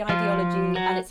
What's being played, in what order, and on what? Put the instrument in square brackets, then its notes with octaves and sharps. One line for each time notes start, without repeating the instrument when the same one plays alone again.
[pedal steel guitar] F3 F4
F#3 F#4